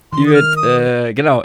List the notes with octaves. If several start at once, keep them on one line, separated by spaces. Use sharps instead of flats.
D#3 C6
D#6
F6
D#6